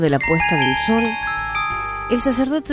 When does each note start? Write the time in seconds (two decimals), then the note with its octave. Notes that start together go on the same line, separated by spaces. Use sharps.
0.21 A#5 A#6 C7
0.40 G#5 G#6 D#7 F7
0.58 A5 G#6 D7 G7
0.98 D#7
1.23 E6 G#6
1.55 D#6 D7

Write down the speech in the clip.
de la puesta del sol, el sacerdote